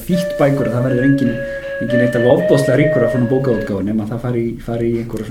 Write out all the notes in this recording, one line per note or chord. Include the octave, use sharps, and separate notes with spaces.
D5
C#5
C#5
C#5
D5
D5
D#5
D#5
C#5
C#5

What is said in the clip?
þýtt bækur að það verður engin, engin eitt alveg ofbóðslega ríkur af svona bókaútgáfu nema það fari, í- fari í einhverja